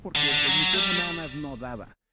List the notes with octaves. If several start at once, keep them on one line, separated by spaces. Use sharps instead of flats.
D3
D3
F#3
A3
G3